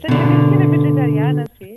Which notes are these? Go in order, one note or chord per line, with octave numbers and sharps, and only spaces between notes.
B2 D3